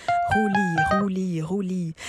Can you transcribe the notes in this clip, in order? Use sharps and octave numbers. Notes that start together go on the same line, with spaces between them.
F5
G5
G#5
G5
D#5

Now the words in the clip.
Roulis, roulis, roulis.